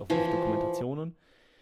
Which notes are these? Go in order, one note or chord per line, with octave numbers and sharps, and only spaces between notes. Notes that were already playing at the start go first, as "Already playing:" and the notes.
E3 F3